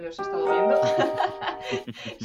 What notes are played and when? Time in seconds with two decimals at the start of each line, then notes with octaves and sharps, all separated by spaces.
0.19 G4
0.45 A#4 D#5 F#5 A#5